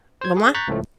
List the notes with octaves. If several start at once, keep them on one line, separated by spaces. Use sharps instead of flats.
C5 G#6
G#4
A#5 C#6 F#6 G6 A6 B6
C#2 A2 F3 A3